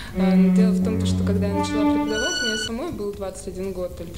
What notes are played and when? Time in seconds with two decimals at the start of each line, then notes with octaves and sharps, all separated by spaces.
0.13 F#3
0.80 F#2
1.55 D4
2.11 F#6